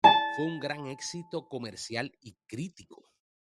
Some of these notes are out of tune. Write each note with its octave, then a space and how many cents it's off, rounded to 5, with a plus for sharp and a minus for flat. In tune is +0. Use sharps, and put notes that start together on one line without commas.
A5 -15